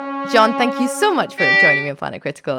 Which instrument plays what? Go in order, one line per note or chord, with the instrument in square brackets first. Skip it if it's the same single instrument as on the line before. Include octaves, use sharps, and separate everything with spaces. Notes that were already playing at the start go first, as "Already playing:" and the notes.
Already playing: [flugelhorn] C#4
[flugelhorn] D4 [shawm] G4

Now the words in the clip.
John, thank you so much for joining me on Planet Critical.